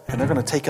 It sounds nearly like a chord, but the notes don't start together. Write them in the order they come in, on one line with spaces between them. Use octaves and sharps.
C3 D#3 E3 G#2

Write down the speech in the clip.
and they're going to take